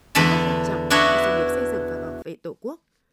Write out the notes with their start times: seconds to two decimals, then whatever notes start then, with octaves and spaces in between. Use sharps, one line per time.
0.15 E2 D3 A4 A5 B5
0.90 B3 D4 E4 F#4 C#5